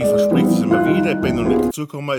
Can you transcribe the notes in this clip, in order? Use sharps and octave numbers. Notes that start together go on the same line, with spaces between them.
G#3 D5
F3 G3 B3 C4 E4
D#3 F4 F#6
G3 D#4
A#1
B3 C4 F4 G4 G#4